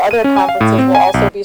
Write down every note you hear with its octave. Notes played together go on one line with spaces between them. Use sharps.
D#7
C#4
G#5
F5
A2
C4
G#5
B1